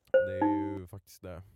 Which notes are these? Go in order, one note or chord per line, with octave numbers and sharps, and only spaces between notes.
C5
D#4